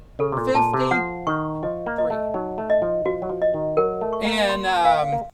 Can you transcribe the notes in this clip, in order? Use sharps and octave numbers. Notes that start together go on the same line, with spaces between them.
C#3 A4
C3
A#2
A#2 A5
C3
F3 F#5
D#3 C#6
F3 D#5
A#3
D#5
A3
F#3 D#4
A3
D#5
F3
F3 F#4
F#3
F3
D#5
D#3
F#3 A#4
A3
C#6
A#3
C6
F5
A#3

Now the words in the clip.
53. And um,